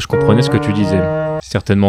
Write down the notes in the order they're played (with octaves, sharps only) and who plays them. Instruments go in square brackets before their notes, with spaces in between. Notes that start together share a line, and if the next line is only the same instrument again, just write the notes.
[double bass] C#3 [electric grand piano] A#4
[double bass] D3
D#3